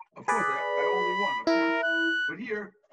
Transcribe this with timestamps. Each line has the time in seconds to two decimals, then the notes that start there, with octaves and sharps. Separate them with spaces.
0.28 G#4 B4 D5 B5
1.47 E4 A#4
1.83 F#6